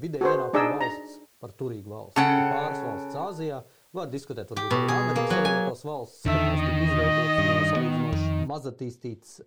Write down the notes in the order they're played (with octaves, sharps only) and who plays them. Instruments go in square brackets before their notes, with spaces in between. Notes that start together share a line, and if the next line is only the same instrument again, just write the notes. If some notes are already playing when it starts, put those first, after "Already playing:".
[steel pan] F#4 G#4 B4 C5
D4 D#4 G#4 D5 D#5 E6
A#5
[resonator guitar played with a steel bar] C#3 C#4 G5 [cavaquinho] A4 F#5
[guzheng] G4
B2
G#4
A#3
F#3
G#5
[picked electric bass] E2 D3 [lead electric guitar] D#3 [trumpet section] A4 E5
[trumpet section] D#5
[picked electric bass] G2
B3
F2